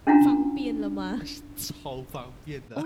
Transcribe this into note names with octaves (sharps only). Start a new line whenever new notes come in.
C#4 D4 E4 F4 F#5 A#5